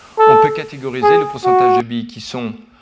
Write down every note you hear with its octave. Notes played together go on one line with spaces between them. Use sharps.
A4
G#4
F#4